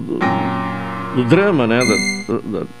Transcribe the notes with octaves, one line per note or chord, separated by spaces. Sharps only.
F#2 A#2 F#3 G5 G#5 A#6
G3 B3 C7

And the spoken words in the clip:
do, do drama né, da, da,